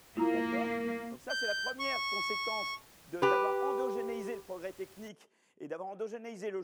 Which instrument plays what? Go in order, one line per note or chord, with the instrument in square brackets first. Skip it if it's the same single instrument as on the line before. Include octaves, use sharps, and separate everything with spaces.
[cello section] A#3 [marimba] E4 F4 A#5
[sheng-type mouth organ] G6
C#6
[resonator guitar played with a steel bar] G4 B4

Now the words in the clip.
D'accord? Donc ça, c'est la première conséquence d'avoir endogénéisé le progrès technique et d'avoir endogénéisé le